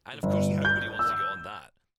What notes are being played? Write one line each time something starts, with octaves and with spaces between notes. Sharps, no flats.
G1
G6
E6